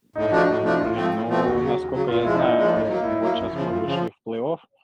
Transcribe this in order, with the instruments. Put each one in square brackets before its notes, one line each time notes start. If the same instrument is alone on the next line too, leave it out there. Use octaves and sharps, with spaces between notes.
[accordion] A2 [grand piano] D#4
[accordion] F3 A3 D4 [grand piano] F#4
[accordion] A2
[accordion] F3 A3 D4 [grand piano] E4
[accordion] A2 [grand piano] F4
[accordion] F3 A3 C4
A2
F3 A3 C4
[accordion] D#2 [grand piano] F#4
[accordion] C#3 F#3
D#2
C#3 F#3
[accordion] A#2 [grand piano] F4
[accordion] F3 G#3 [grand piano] E4
[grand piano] D4
[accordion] A#2 [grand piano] D#4
[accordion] F3 G#3
A2
F#3 A#3
[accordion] A2 [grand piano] E4
[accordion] F#3 A#3
F#2
C#3 F3
[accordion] F#2 [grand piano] F4
[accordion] C#3 F3